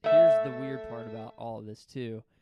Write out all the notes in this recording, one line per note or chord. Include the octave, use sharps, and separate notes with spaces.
A3 E5